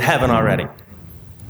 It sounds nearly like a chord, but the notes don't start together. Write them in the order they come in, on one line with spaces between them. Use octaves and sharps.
F2 A#3 F3 C#3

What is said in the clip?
heaven already.